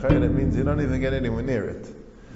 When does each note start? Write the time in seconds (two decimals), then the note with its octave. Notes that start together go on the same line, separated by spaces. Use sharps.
0.09 D#1 E2 D4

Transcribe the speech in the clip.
That means you don't even get anywhere near it